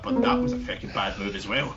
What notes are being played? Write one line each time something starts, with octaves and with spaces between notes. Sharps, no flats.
C4
A#3
B3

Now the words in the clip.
But that was a fucking bad move as well.